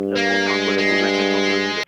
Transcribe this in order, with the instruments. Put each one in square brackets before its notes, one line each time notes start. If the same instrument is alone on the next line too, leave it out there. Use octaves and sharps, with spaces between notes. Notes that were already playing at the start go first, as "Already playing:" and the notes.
Already playing: [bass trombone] G2
[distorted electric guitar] A#3
G#3
G#3